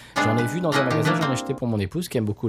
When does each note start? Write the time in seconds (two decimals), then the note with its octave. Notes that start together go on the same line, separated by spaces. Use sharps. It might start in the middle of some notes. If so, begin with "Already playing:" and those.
0.16 C3 G3 G#3 B3 D4 G#4
0.38 B4
0.72 A3 A#3 C#4 E4 B4 D#5
0.90 B2 D#3 G4
1.05 A3 A#3 D4 E4 B4
1.21 A#3 C4